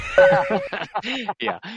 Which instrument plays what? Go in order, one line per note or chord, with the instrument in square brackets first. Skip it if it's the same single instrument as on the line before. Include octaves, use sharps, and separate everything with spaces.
[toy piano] C#5